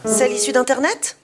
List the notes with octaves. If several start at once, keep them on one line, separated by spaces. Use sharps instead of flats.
A3
G#3